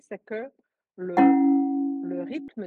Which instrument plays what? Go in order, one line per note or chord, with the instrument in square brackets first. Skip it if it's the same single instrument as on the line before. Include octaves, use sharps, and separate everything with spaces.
[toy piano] C#4 E4 F#5